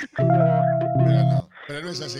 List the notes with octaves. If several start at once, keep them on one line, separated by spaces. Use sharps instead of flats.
C3 E3 E5
F5
E5
C3 E3